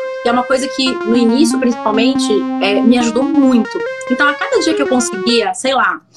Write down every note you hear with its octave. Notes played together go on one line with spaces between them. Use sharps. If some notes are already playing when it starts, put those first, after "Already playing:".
Already playing: C5
F4
F4
C4
A#3
C4
C#4
C4
C4
D#4
C#4
C#4
C4
A#4
A#4
C5
C5
C#5
C#5
C5
G#4
F#4
F4
F#4
A#4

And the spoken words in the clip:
que é uma coisa que no início, principalmente, é, me ajudou muito. Então, a cada dia que eu conseguia, sei lá,